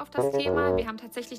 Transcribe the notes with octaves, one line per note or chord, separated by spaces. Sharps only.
B2
C#3
C#3
F#2
E2
F#2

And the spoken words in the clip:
auf das Thema? Wir haben tatsächlich